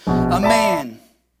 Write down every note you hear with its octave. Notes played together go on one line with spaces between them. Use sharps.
A#1 B2
D5 E5 A5 B5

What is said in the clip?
a man